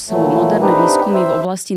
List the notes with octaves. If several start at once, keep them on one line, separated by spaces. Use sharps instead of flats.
A#2 E3 F#3 A3
C4 D4 D#4 G4 B4
C5 E5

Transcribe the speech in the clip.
sú moderné výskumy v oblasti